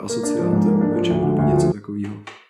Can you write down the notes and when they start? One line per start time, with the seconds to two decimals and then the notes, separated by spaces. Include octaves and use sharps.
0.09 A#3
0.23 D4
0.39 F3
0.52 G#2
0.67 A#3
0.81 D4
0.96 F3
1.10 D2
1.23 D3
1.39 D2
1.53 F3